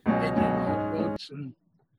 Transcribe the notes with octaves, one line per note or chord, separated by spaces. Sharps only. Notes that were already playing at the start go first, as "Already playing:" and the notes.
C#2 B2 F#3 C#4
C#2 B2 F#3 C#4
G#2 G#3 C#4
G#3 C#4